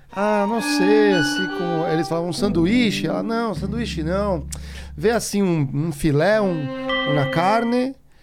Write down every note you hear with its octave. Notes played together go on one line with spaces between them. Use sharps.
A#5
D4 G#5
F#6
G4
G1 G3 A3 B3
D3 G3 D4
C#2 D3 F3
C4
D6 B6 G7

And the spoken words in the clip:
Ah, não sei, assim como. Eles falavam um sanduíche. Ela, não, sanduíche não. Vê assim um, um filé, um, uma carne